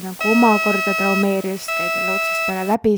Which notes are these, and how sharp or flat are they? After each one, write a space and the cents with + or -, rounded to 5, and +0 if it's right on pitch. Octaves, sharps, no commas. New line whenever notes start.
E5 -35
E5 -10